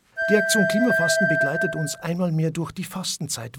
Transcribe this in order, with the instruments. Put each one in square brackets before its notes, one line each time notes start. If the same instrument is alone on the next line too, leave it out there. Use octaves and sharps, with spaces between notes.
[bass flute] E5 [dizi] G6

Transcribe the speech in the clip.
Die Aktion Klimafasten begleitet uns einmal mehr durch die Fastenzeit.